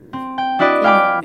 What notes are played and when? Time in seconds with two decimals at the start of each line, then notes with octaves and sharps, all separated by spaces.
0.13 C4
0.38 G5
0.59 D4 E4 F#4 B4 D5 D#5
0.84 F5 G5 G#5 B5 D6